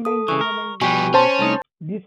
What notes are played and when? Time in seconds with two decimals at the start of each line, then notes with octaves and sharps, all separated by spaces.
0.05 A4 D#6
0.28 C#3 E3 C#6
0.41 A#4
0.81 B2 F3 G3 G4 B4 G#5 C#6
1.14 C#4 C5 A5 C6
1.39 C2 A3 D#4